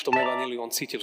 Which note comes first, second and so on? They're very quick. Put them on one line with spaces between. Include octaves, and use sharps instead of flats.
A5 E5 D5 A#5 D6